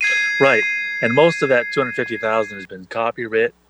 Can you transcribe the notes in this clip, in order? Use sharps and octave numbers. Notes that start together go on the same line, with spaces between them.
G#6 C7 D#7